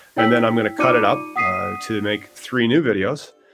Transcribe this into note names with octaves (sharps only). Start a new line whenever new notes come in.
E4 C#5 G5 E6 B6 F#7
D#4 F4 D5 D6 C#7 D#7
F#5 D#6 B6 C7 D#7